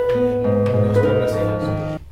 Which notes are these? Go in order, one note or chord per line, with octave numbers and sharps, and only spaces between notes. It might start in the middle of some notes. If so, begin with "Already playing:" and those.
Already playing: B4
B3
G#2
G#2
B4
D#4 A#4
F2
D#3